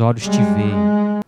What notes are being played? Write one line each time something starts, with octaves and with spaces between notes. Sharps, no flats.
G3 G#3
G#3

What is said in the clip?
olhos te veem.